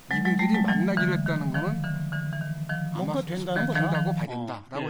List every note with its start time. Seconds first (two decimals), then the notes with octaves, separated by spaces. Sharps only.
0.11 F#3 G#3
0.25 F#3 G#3
0.39 G3 A3
0.54 F#3 G#3
0.68 E3 F#3
0.97 D3 E3
1.26 D#3
1.54 D#3 F3
1.84 D3 E3
2.12 D3 E3
2.33 E3
2.41 D#3
2.70 D#3 F3
3.56 D#3 F3
3.75 D#3 F3
3.95 D#3 F3